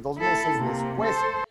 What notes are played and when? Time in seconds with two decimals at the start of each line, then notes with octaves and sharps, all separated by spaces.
0.18 E4 A4
0.56 C3 A#3
1.02 A4 C5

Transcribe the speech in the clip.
dos meses después.